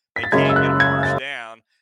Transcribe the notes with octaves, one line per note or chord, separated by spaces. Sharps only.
B6
A6
F#1 F#2 C#3 G#3 G#6
E6
F#6
G#6
A6